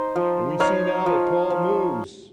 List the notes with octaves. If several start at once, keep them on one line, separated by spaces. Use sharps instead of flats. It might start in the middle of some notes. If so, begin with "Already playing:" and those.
Already playing: D#4 C5
F3
D#4 C#5 F5
F3
F3